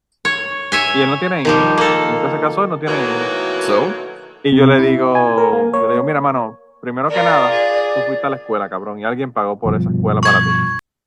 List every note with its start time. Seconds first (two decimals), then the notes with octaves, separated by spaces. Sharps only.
0.25 C#5
0.72 C#5 E5 G#5
1.45 D#3 F3 G3
1.78 A#3 A4
2.87 B2 D#3 E3 F#3 A3 A#3
4.52 C3
4.79 E4
5.15 G#5
5.38 A#4
5.53 A#3
5.73 C#5
7.10 F4 A#4 D5
7.50 G#4
9.65 G2 B2 F3
10.23 C#6 G#6